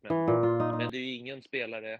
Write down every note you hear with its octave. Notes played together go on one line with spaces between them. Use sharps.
E3
A#2
F4
D#4
D#4